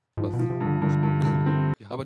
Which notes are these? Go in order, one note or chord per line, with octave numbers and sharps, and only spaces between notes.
G#2 F3
B2
F3
C3
G2
D3
G2 D3
G2
G2
C4